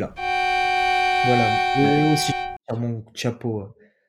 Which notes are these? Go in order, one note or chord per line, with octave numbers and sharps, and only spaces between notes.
F#4 G5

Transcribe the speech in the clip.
là. Voilà. Et Ouais. aussi je mon chapeau euh,